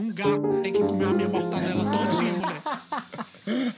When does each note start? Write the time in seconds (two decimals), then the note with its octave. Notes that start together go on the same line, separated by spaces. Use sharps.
0.24 D3 G#3 G#4
0.43 A#3 G#4
0.50 G4
0.62 G3
0.74 G#3 G#4
0.81 G2
1.00 G#2 G4
1.11 F4
1.18 G#3
1.35 F3 F4
1.56 G#1
1.75 G#2
1.93 A#3
2.12 F3